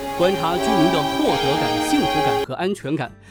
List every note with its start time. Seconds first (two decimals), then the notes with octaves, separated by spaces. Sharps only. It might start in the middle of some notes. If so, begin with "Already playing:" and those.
Already playing: C#4 G#4
0.17 G5
0.53 C#4 E4 G4 G5
1.26 A#3 D#4 G#4 G5
1.61 G5
1.97 C#4 G#4